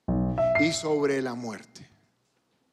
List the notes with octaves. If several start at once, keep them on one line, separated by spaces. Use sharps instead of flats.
B1
E5
C7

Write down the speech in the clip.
y sobre la muerte,